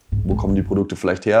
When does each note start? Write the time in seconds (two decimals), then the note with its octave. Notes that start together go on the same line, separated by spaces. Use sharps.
0.12 G#2
0.30 G#2
0.50 F#2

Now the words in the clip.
wo kommen die Produkte vielleicht her.